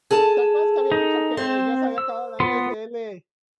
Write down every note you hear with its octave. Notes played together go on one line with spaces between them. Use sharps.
G#4 A4 A5
D#4
C4 C5
E6
B3 F4 C6